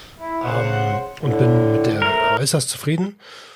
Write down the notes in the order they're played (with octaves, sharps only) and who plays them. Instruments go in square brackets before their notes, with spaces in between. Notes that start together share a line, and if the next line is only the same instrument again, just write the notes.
[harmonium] E4
C#3 C5 F#5
A2 D3
[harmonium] A3 [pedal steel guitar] A#4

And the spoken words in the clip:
ähm, und bin mit der äußerst zufrieden.